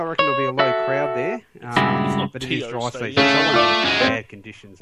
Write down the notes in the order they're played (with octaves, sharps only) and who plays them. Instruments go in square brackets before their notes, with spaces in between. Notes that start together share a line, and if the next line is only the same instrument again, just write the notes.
[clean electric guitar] C#5
F#4 A4 E5
G2 C#3 G#3 E4 F#4 G4
[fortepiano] C#3 [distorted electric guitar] A3
[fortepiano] F4 D5
[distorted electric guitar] F#2 G#3
[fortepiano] C4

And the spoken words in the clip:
I reckon there'll be a low crowd there. Um, it's not but it is dry Stadium season, so it won't be bad conditions